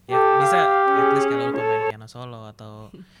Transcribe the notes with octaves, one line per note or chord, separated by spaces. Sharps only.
G4 A4
F5
C#4 G#4
A4 C#5